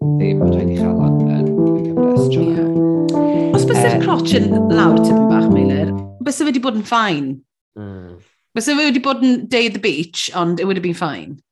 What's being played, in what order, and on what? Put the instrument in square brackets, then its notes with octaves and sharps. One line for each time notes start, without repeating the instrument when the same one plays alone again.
[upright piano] D3
G3
F2
F2
A3
D3
A3
G4
E3
E3
B3
C3
E3
E3
E3
D4
D4
E3
C3
G3
E3
E3
G2
A3
E3
A3
A3
E3
G2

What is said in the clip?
ddim yn rhaid i chalon yn y gyfres tro yeah. Os byse'r uh, crotch yn lawr tipyn bach, Meilir, bys byse wedi bod yn ffain. Mm. Bys fe wedi bod yn day at the beach, ond it would have been fine.